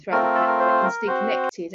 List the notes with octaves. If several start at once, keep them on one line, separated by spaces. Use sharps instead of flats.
A3 C4 F4 A#4
A#4
A4
A#4
C5
A#4
C4 F#4 C5